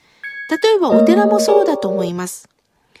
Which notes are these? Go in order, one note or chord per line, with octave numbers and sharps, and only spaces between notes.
G#6 C#7
A3 A#3 A#4 C#5 D#5
G4 G#4 A#4 C#5 D5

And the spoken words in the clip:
例えばお寺もそうだと思います。